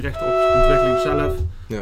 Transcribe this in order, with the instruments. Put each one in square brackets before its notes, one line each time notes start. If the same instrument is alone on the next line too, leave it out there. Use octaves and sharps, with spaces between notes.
[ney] F#4 [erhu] E5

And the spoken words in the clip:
richten op ontwikkeling zelf. Ja.